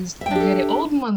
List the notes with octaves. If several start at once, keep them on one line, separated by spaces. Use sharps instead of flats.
D4 G4 A4 E5 G5